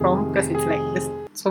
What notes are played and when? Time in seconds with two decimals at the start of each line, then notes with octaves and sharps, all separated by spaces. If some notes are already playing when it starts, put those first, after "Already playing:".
Already playing: F1 F2 C3 D#3 G#4
0.55 G#4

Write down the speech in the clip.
from because it's like there's so